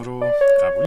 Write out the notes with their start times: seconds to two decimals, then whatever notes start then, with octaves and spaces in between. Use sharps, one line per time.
0.21 D5
0.41 C#5